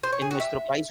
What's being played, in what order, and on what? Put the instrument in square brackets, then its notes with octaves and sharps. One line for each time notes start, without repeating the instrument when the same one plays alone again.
[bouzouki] C5
C#5
G#4
F#4
E5